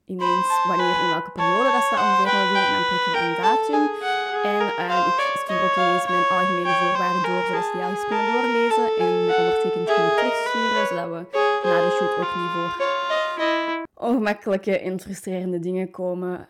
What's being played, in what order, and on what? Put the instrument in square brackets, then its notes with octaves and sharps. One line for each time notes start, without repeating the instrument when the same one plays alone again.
[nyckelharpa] C5 [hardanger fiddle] B5
[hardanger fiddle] A5
[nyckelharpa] B4 [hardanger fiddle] G#5
[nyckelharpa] C#5 [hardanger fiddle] A5
[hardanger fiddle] A5
[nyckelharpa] C5 [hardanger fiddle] F#5
[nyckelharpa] B4 [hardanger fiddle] G5
[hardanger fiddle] G5
[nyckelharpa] A#4 [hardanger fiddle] G5
[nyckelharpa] A4 [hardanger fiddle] A5
[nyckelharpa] G#4 [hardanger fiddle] G#5
[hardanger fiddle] F#5
[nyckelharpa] G#4
A#4
[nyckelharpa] C5 [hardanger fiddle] F5
[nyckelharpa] C#5 [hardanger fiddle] D5
[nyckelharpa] C#5 [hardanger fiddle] D#5
[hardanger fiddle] F5
[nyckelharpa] C#5
[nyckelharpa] C#5 [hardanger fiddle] G5
[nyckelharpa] C5
[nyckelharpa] A#4 [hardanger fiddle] G#5
[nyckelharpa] G#4 [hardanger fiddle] A5
[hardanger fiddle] G#5
[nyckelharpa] A#4 [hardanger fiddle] A5
[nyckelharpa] A4 [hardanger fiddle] A5
[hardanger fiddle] G#5
F#5
[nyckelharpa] G#4 [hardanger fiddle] E5
[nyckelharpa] A#4 [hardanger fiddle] D#5
[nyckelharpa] B4
[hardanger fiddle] C#5
[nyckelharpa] G#4 [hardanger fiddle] C#5
[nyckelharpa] G#4 [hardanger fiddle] C5
[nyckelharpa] F4
[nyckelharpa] F4 [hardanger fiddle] C#5
[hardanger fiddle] D#5
[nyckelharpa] E4 [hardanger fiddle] D#5